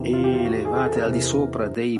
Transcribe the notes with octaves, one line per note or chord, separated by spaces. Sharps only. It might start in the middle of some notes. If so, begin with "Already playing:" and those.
Already playing: E2 C3 D#3
F4
G4
F4
F#4
G#4
G#4
A4
A#4
E2 C3 E3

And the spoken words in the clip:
elevate al di sopra dei